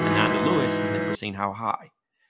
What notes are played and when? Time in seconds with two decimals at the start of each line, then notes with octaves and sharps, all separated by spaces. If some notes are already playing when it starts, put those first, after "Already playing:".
Already playing: G#2 E3 F#4 G#4
0.10 G#2
0.30 E3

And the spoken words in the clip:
Ananda Lewis has never seen How High.